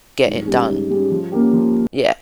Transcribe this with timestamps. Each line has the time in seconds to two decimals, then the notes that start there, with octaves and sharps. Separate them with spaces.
0.25 G#2
0.46 G3 C#4 G#4
0.67 G#2
0.89 G3 C#4 G#4
1.10 F3
1.32 A#3 C#4 G4
1.53 F3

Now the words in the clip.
get Mm. it done. Yeah,